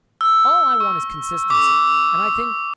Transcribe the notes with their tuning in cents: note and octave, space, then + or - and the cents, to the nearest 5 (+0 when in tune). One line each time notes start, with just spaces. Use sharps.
E6 +0
C#6 -25
D6 -15